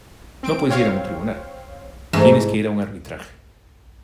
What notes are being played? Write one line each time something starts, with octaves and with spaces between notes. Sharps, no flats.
C4 D7
C4 C#5 F5
G#2 E3 A3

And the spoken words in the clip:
no puedes ir a un tribunal, tienes que ir a un arbitraje.